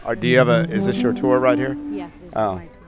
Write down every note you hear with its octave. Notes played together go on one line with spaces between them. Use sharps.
E3
D3
E3
G3
B3
D4
D4